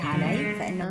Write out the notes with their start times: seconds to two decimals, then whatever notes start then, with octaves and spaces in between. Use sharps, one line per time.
0.03 D3
0.14 F3
0.24 A3
0.35 G#3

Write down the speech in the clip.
علي فإنه آه.